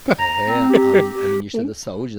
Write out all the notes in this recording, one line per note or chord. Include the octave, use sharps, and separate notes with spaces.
A#5
C4
G4
G4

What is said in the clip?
Tá? É, a, a ministra da Saúde.